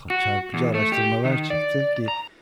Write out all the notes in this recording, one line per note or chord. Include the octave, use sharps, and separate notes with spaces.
F#4
E2
A3
G4
D#3
D5
A#5